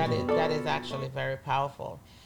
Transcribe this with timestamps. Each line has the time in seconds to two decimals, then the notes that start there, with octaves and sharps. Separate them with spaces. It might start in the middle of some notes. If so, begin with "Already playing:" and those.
0.06 B2 G3
0.29 B2 F4 A4 D5
0.91 A3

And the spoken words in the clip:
That is that is actually very powerful.